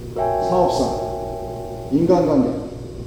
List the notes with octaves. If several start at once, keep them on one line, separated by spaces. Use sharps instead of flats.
F#4 A#4 C#5 E5 G5 G#5